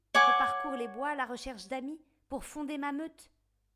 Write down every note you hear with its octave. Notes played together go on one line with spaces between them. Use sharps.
C#5 F#5 G#5 D6